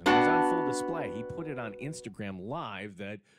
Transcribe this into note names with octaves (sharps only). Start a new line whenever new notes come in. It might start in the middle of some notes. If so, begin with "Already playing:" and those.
B3 D4 F#4 F#5 G5 A5